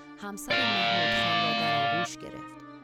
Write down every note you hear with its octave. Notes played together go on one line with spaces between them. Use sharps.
D5 F5